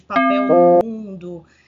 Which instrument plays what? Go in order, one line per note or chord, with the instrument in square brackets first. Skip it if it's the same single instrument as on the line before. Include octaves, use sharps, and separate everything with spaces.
[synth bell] C4
[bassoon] D#3
F3